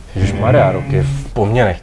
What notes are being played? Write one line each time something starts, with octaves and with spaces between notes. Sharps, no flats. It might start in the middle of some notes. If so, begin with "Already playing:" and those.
G2
G2
B2
C#3